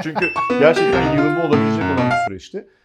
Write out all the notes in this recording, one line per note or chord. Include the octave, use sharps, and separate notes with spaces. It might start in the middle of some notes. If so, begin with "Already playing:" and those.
E7
C#6
B3
G4
C2
D#4
F4
A2
F#2
B2
F5